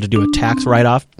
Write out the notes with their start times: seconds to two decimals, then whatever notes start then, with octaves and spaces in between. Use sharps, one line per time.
0.16 D4
0.48 C4